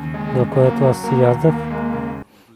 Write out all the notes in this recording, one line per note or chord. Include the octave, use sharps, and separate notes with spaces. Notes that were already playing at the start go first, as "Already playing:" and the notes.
Already playing: D#2 C#3
D#2 G#3
C#3
G#3
F#3 A#3
F#3
F#3 A#3
D#2
D#2 A#3
G#3
C#3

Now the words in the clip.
на което аз се яздах.